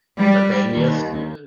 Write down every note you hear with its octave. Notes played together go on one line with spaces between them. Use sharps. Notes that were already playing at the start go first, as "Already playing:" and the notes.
G3
D#2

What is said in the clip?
E, portanto, é nesse